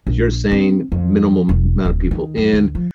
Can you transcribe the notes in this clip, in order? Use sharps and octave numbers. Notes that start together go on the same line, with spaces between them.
A#1
C4
F2
E1
D1
D#3
F#2
D2
F3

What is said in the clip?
As you're saying, minimum amount of people in,